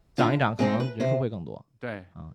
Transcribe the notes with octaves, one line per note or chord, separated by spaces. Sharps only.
D3 F4
G#3 C4 D#4 G#4
B4
C3 C5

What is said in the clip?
涨一涨，可能人数会更多对，啊。